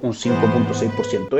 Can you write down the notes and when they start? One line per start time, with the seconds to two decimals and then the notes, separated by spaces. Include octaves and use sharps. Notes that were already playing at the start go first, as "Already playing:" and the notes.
0.24 G#2 E3 G#3 B3 C5
0.87 B4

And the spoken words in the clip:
un 5.6%.